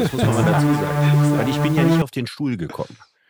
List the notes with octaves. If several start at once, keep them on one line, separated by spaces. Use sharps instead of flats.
A2
E3
D3
E3